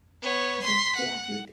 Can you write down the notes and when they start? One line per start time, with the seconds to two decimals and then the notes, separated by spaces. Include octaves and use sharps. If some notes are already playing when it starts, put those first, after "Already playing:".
0.22 B3 C#5
0.64 C6 B6
0.96 F#5